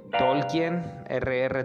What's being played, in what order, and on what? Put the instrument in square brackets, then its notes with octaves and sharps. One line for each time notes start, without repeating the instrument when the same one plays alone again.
[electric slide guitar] B4 D5 F5 G5 A#5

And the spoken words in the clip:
Tolkien, R.R.